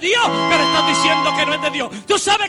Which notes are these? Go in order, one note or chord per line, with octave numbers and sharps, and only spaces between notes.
E3 C#4 C6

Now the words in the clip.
de Dios, pero estás diciendo que no es de Dios. Tú sabes